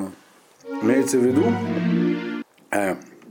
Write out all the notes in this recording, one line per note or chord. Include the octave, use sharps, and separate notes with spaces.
C#4 A#4
G#2 F#3 A#4 F#5 B5
F3 A3 A#3 D#4 E4
A#3 D4 F4